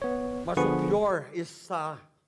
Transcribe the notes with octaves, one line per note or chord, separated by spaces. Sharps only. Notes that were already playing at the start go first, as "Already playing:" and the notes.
B3 C#5
D3 F3 B3 G#4 B4 C#6